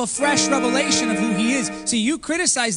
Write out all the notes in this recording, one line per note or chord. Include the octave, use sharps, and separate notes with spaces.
G3 D#4 A4 A#4 F5 D#6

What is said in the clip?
a fresh revelation of who He is. See, you criticize